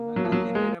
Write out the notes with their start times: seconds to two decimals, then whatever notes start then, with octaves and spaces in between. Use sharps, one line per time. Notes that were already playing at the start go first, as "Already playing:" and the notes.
Already playing: A#3
0.16 F#3
0.24 F3
0.32 F#3
0.55 G#3